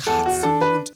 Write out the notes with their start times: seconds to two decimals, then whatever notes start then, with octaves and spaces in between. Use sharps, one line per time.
0.07 E2 A4
0.26 F#4
0.43 D4 A4
0.61 B4